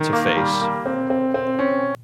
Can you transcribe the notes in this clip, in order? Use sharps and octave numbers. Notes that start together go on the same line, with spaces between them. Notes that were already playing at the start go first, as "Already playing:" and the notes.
Already playing: D#3
A#3
G3
A#3
C4
C4
C4
C#4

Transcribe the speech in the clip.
to face.